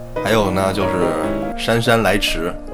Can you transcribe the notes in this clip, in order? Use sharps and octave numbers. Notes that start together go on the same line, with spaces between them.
D#3 B4 D#5
D#3
G#2
D#3 A#4 C#5
D#3 D#4 G4
G#2 C#4 E4